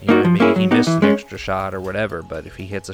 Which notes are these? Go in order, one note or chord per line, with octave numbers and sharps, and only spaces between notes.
A#3 D#4 F#4
F3
A#3 C#4 E4 G#4
F#3
B3 D#4 G4
E3
G#3 C#4